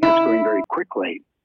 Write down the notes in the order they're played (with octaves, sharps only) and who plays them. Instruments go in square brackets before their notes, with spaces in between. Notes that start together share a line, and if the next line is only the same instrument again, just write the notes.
[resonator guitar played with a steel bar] E4